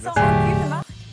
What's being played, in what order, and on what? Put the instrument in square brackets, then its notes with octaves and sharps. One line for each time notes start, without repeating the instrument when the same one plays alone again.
[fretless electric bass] E1 A2 [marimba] D3 [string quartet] F#3 A3 G4 [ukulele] G#4